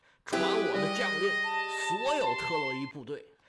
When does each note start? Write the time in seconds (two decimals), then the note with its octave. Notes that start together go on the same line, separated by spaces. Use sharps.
0.33 F#3 C4 E4 G4 G#4 B4
0.74 G3 D#5
1.44 A5
2.26 C6